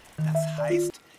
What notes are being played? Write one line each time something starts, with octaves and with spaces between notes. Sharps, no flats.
D#3
E5
D5
F4